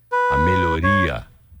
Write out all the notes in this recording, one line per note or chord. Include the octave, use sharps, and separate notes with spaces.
B4
C#5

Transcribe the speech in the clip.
a melhoria